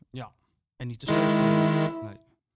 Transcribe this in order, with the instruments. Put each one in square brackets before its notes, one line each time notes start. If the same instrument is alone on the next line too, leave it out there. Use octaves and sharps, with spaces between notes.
[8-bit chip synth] D#3 G#3 [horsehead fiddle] E4